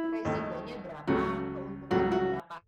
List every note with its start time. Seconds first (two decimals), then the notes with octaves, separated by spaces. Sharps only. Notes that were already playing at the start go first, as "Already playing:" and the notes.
Already playing: E4
0.25 D#2 D#3 A3
1.07 C#2 C#3 F#3 A3 F#4
1.90 C#2 C#3 F#3 A3 F#4
2.12 F#4